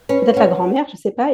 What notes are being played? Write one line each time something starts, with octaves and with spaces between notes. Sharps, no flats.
C#4 B4
C#4 F#5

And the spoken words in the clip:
Peut-être la grand-mère, je sais pas.